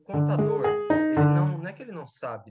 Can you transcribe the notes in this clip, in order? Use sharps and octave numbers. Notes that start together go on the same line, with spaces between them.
D3
G#3
G#4
D#4
D3